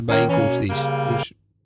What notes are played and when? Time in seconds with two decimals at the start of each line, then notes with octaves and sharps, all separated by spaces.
0.09 D#3 A#3 C#4
0.29 E3 A#3 C#4
0.39 C#3
0.49 B2
0.68 C#3 G3 A#3